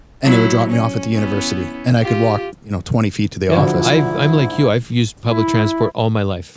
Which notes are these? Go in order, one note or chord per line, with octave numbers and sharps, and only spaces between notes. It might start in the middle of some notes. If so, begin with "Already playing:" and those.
F#3 E4
C#4
B3 C#4 E4
F4 G4
G#2 D3 F3 F#3 E4
E4